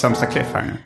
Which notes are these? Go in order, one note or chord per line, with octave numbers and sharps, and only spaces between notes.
F#1 E2 B2 F#4 A4